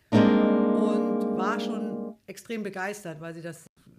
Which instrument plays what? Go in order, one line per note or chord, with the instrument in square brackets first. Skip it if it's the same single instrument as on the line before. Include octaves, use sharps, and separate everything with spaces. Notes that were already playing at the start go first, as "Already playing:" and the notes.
[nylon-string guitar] G3 G#3 A#3 C4 D4 D#4